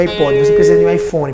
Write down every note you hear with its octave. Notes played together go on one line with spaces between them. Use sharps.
G#3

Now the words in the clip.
iPod, você precisa de um iPhone.